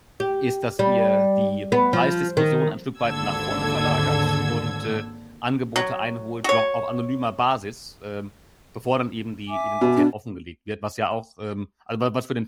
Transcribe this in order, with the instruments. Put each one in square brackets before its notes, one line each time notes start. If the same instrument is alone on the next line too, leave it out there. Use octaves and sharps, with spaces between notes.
[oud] G4
G3
B3
F3
D#3
[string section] G#1 D#2 D3 A4 E6 G#6
[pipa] F#3
F#4 C#5
[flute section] E5 G#5 D6
[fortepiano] B2
[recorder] D4